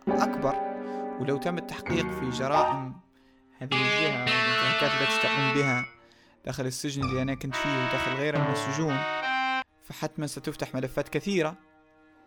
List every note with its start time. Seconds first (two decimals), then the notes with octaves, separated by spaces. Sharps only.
0.07 G3 G#3 B3 C#4 D4 G4
1.86 D#2 F#3 C7 C#7
2.54 D#5 G5 A5 A#5 D6 D#6
3.72 G#3 G#4 D6 C7 D7
4.27 A3 C#6 E6 A#6
4.49 E6 F#6 F#7
5.59 C#7
7.01 G1 D6 D7
7.51 D#4 E4 F#4
8.35 A2 D3
8.88 D#4 F#4
9.21 C4 C5 G5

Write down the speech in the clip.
أكبر. ولو تم التحقيق في جرائم هذه الجهة والانتهاكات التي تقوم بها داخل السجن اللي أنا كنت فيه وداخل غيره من السجون فحتما ستفتح ملفات كثيرة.